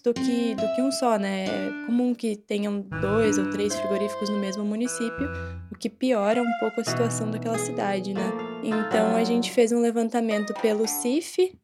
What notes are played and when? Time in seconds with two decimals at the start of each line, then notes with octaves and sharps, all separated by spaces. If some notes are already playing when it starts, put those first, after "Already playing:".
0.16 C4
0.58 E5
1.46 D4
2.92 A1 A2 D#3 E3
3.24 G2 D4
3.70 E4 C5 E5
4.85 E3
5.18 F2
6.10 F5
6.86 B2 E3 D#4
7.54 G#4
8.15 F3 A3 A#3
8.39 F5
8.71 D#4 F4 A4
8.91 F#3 G3 C4 F4
10.31 D#5
10.56 F3 G3
10.84 D3